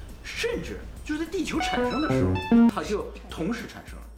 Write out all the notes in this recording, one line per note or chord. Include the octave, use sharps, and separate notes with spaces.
F#5
B3
E6
C3
F#2
A5
A#3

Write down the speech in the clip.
甚至就是在地球产生的时候，它就同时产生了。